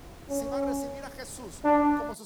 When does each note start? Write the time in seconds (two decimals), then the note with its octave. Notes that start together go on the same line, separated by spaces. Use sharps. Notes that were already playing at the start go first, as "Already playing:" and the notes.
0.29 C#4
1.65 D4